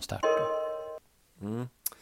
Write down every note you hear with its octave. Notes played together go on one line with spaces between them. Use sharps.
A4 A#4 C#5 D#5 G5 C6